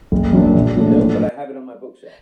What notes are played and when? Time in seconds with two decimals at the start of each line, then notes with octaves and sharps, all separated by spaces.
0.12 F#1
0.33 F#2 F#3 A#3 D4
0.55 A#1
0.76 A#2 F#3 A3 D4
0.98 A2